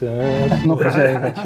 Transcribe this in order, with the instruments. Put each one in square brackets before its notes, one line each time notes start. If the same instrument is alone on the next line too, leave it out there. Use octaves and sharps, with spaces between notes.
[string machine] D#2 C#3 F3 A3 A5 B5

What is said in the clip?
Eh, het is nog eens even.